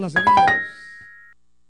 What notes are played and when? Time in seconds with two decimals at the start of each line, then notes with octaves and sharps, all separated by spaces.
0.16 G#6
0.27 B5
0.37 G5
0.48 A#6